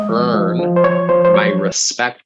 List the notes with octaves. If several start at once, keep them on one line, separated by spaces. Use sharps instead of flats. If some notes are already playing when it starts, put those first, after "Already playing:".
Already playing: G#3 D#5
F3
F3
F3
C5
F3 C#5
F3 C5
C5
F#3 C#5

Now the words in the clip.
earn my respect